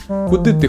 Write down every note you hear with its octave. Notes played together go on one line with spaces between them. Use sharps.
G3
F3
D#3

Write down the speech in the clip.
куди ти